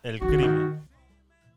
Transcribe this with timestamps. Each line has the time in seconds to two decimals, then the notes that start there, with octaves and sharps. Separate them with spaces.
0.21 E3 F#4
0.29 D#3
0.36 C#3
0.42 D#3